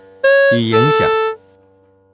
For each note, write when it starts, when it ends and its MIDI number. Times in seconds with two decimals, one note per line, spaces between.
0.24 0.54 73
0.73 1.30 69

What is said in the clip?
与影响。